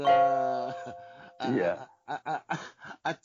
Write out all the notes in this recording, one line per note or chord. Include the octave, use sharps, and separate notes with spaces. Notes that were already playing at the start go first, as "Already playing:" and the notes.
C5 F5 C#6